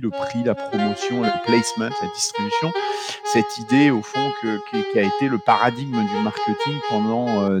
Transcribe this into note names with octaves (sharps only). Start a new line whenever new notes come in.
C#4
C#4
G4
F4
G4
F4
A#4
G#4
A#4
A#4
G4
G#4
G#4
G#4
G#4
G#4
G4
G#4
A#4
G#4
G#4
A#4
G#4
A#4
G#4
G#4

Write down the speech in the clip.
le prix, la promotion, le placement, la distribution. Cette idée au fond qui, a été le paradigme du marketing pendant